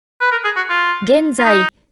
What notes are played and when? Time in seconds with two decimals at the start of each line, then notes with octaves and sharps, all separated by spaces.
0.20 B4
0.31 A#4
0.44 G#4
0.56 F#4
0.69 F4
1.39 F4
1.44 D#4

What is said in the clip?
現在、